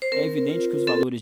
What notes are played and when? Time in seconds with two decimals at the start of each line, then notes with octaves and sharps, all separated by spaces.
0.02 C5
0.12 C4 A#4
0.50 F4
0.87 C4 A4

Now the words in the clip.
é evidente que os valores